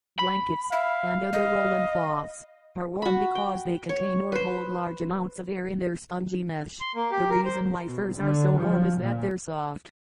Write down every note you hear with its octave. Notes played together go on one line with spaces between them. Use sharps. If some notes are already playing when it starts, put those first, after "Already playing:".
B5
E5 F5
D#5
F#4 B5
G5
C#5
B4 C5
C6
A#3
G4
A#4
C5
B2
D3
F3
A#2